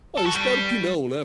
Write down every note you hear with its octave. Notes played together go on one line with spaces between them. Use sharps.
A4
F#4
G3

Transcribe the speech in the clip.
Eu espero que não, né?